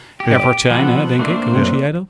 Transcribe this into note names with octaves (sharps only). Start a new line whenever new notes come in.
G4
F3 B3 A4 F#5
A3 A#3 C4 D4 C5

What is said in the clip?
effort zijn, hè, denk ik. Hoe zie jij dat?